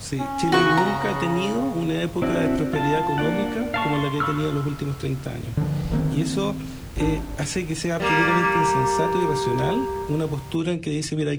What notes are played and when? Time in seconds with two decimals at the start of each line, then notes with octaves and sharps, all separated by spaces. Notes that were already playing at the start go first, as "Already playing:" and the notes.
0.19 C#4
0.52 C#3 F#4 C#6
0.77 A#5
2.22 C4 D4 E4 F#4
2.73 F4 A5
3.18 A#3 D4 D5 F#5
3.74 F5 A5 C#6
3.93 C6
4.20 F5 B5 C#6 E6 F6
5.57 D3 F3
5.90 G1 D#3 A#3 C4
6.97 G#1 D4
8.00 G3 A#3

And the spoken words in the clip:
Sí, Chile nunca ha tenido una época de prosperidad económica como la que ha tenido en los últimos 30 años. Y eso eh, hace que sea absolutamente insensato y irracional una postura en que dice, mira, hay